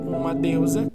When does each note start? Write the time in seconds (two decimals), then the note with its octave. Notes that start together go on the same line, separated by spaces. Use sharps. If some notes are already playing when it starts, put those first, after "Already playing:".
Already playing: C#3 E3 A3 C4 E5
0.13 C#3 E5
0.48 E3 A3 C4